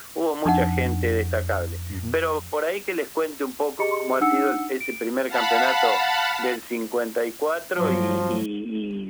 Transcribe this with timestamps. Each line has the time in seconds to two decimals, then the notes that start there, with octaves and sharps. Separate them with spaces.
0.46 F2 D4 D#4 F#5
3.79 G4 G#4 D#5 C#7
4.20 D4 D#4 F#5 E6 C#7
4.81 D7
5.28 F5 F#5 A5 B5
7.76 G2 F3 F#3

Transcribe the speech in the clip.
hubo mucha gente destacable. Pero por ahí que les cuente un poco cómo ha sido ese primer campeonato del 54 y, y,